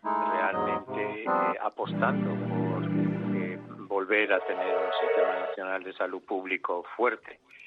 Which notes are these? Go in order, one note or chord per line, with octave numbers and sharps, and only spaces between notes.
G#3 A3 D#4 E4
E2 G#2 F#3 D#5
G#2 C3
F3 G3 B3 C4 D4
A#2 E3 G3 D4
A4 A#4 C#5 D#5 E5 F#5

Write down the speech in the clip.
realmente eh, apostando por volver a tener un sistema nacional de salud público fuerte.